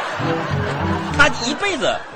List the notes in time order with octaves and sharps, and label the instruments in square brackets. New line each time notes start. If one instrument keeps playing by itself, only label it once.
[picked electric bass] B2 D3 [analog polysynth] E3 G3
[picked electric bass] F#2 A#2 [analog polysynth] C#3
[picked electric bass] F#2 [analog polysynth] E3 G3
[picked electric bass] E2 [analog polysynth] D3
[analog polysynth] A#3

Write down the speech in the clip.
他一辈子